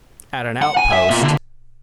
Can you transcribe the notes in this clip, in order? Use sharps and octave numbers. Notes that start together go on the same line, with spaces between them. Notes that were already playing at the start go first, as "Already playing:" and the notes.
F#5
G#5
E5
A#2
D3